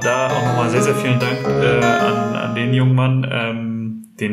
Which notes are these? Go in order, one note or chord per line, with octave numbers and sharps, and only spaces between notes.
A5
D3
E3
G#3
B4
C#2
F4
G#3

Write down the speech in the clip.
Da auch nochmal sehr, sehr vielen Dank äh, an, an den jungen Mann, ähm, den